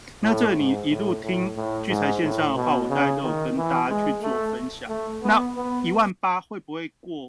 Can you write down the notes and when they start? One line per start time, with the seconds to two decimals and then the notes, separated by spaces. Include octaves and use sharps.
0.23 A2
0.57 G#2
0.89 A2
1.23 A2
1.56 A2
1.89 G#2
2.23 A2
2.56 B2
2.90 C#3
3.23 D#3
3.56 E3
3.89 G#3
4.22 A3
4.89 A3
5.23 B3
5.56 B3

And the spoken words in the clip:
那这你一路听聚财线上的话，我大概都有跟大家去做分享。那一万八会不会过？